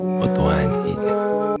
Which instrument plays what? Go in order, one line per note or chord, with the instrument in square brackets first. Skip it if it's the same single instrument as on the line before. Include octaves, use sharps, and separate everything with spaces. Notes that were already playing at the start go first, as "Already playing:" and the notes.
Already playing: [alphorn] F#3
[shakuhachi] B4
A4
A4
G#4
G#4
[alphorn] G#3 [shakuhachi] B4
[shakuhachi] A4
B4
A4